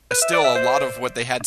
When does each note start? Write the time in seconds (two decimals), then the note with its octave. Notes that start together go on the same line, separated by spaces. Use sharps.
0.11 B4
0.22 E5
0.33 D5
0.44 E5
0.55 C5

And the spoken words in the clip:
still a lot of what they had